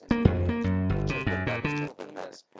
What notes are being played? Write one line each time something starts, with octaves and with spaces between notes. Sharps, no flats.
A#3
F2
A#3
F#2
G1
C3
F#2
A#2
D3